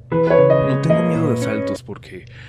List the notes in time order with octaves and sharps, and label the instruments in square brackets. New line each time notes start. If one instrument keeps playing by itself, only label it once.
[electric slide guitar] E3 [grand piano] B4
[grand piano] B4
C#5
[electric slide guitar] C#3
[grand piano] D#5
[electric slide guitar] G#3
[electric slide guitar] A#3 [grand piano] D#5
[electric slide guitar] A#2
C#4